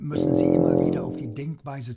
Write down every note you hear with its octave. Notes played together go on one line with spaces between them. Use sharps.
F1